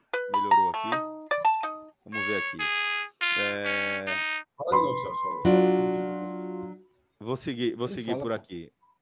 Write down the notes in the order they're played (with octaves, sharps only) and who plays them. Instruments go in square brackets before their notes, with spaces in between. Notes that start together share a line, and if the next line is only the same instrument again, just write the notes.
[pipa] B4
B5
A#5
A3
D#4
D5
A5
D#4
[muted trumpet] C#5
G#4
F4
C#4
D#4
[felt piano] B4 B5 C6
[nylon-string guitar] F#3 D4 [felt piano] F4 F#4